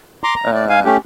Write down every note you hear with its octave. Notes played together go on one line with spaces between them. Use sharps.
A#5 C6 D6
A#5
D5
F5 G#5
A3 C#4 G4